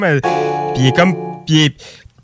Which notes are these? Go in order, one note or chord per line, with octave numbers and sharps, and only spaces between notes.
F2 D3 F3 F#4 G#5